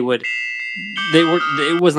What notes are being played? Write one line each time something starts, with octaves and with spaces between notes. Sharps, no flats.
B6 C7 E7 F7
C7
D6 G6 C#7 F#7 G7
D#6 G7
D#6 F6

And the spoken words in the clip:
would they were it wasn't